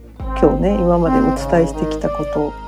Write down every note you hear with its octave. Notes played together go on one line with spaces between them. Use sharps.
C4
C4
C4
C#3
D#3
D5